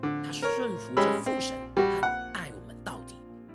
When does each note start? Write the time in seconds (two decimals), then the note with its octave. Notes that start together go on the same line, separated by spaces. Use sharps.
0.03 D3
0.42 A#4 C#5
0.97 G3 G#3 C#4 B5 E6
1.26 C4
1.77 G3 F#4
2.03 F#5